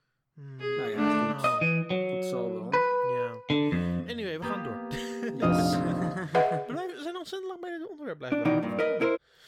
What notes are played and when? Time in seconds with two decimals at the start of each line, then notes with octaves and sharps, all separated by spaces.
0.60 G#4
0.94 A3 D4
1.44 D#5
1.61 E3
1.90 F#3
2.74 B4
3.50 D3
3.72 F2
4.42 A#3 B3 G4
5.42 F1 A#1 F2 D#5 F5 D#6
5.74 C4
6.35 G#4 B4 D#5 E5 F#5
8.32 D4
8.45 B2 D#3 E3 D#4 D5
8.63 G2 A#2
8.79 A#4 B4 D#5
9.01 E4 A#4 C5